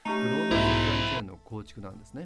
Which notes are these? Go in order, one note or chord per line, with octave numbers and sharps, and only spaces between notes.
A3 C#4 D#4 G4
B1 G#2 E4 A#4 C5